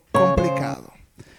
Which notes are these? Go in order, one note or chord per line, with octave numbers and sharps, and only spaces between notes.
C#3 C#5
C#3 C5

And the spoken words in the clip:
complicado.